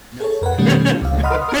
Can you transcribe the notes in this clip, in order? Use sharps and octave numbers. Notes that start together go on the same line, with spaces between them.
G#4 A4 C#5
F2 A#4 B4 F#5
B2 D#3 G3 A3 C#4
C#2 F5
D#5 F#5 B5 C6 D#6 F6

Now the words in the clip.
Merci.